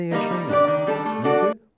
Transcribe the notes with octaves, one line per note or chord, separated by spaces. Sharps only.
G3 A#3 D#4
G3
D4 G4 D5
D#3
G3 D4 A4
A3
D4 F#4 A4 D5